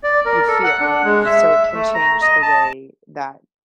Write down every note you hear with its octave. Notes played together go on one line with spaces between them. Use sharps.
D5
A#4
A4
F#5
D4
G#3
E5
A3
A#5
D#5
A5